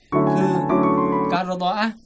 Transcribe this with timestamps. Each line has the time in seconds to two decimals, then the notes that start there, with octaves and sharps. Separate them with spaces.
0.12 D3 F#3 A3 C#4 E4 C#6
0.27 G#5
0.41 A5
0.55 G#5
0.69 D3 F#3 A3 C#4 E4 D6
0.83 C#6
0.98 C6
1.12 B5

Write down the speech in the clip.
คือ การ رضاعة